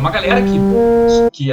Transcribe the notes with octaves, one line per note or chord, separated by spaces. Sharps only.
G3
A#3